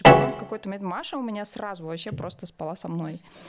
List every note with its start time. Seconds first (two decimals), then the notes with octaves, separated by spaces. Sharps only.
0.05 C#2 E3 C4 F#4 C#5 E5